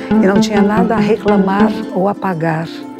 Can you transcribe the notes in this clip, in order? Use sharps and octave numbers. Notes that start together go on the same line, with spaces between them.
G#3
A3
A3
G#3
F#3
G#3
G#3
F#3
A3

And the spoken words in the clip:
e não tinha nada a reclamar ou apagar.